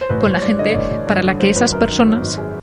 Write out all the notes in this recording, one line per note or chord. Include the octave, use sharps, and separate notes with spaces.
C5
A1 B4
C5
A1
C#5
G2 D5
D3 D#5
A1 D5
A1
G2
D3
F#3 C5
G#1 B4
B4
F#2 A#4
D#3
F#3
G#1
G#4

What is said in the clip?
con la gente para la que esas personas